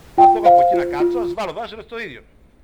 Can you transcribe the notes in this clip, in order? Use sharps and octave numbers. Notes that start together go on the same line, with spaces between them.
F4 G5
C5 F5
F4
F4